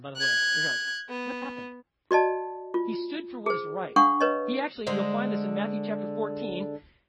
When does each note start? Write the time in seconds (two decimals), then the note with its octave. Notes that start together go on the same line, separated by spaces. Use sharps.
0.16 F#6 G#6
1.09 B3
2.11 F#4 D5 D#5 A5
2.74 F4
3.46 G#4 C5
3.96 D4 F5 F#5 C#6 D#6
4.21 B4 C#5 D#5
4.87 D3 G#3 C5